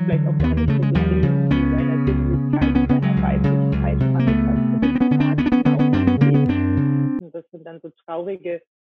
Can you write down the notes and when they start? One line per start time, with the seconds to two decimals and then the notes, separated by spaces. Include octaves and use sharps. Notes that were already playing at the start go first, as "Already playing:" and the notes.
Already playing: E3 F#3
0.12 D3
0.39 D#2 B3
0.57 A#3
0.68 C#3 A3
0.82 G#3
0.95 D#2 F3 G3
1.23 C#3
1.50 C#2 B3 C#4
1.78 C#3
2.07 C#2
2.33 C#3
2.53 D4
2.61 C#2 B3 C#4
2.75 B3 C#4
2.89 C#3 B3 C#4
3.02 F#3 G#3
3.17 C#2
3.44 C#3
3.72 C#2
4.00 C3
4.19 A#3
4.27 C#2 A3 B3
4.56 C3
4.82 D2 B3 C#4
4.95 C4
5.00 B3 C#4
5.11 D3 C#4
5.20 C4 D4
5.38 D2 B3 C#4
5.46 D4
5.52 B3 C#4
5.65 D3 B3 C#4
5.79 B3 C#4
5.93 F#2 C4 D4
6.07 B3 C#4
6.21 C#3 A#3 C4
6.34 B3 C#4
6.49 F#2 C4 D4
6.77 C#3